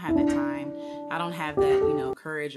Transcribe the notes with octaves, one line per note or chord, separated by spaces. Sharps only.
E4
D4
G4
A4